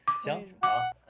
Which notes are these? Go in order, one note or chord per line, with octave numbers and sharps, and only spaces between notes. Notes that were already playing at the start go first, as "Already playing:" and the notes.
D6
F#5 D6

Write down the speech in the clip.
行好了，